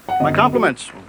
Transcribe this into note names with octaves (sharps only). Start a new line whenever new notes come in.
F#5
G1 F#2 D3 D#5
F#3 A3